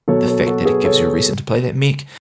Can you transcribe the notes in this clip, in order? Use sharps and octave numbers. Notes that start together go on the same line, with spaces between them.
B2 F#3 A4 C#5
A4 C#5
F#4 A4
G#4 B4
A4 C#5